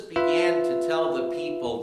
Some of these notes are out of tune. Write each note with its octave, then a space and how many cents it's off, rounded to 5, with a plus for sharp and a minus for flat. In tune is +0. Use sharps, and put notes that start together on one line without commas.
F4 +0 B4 +0 E5 +0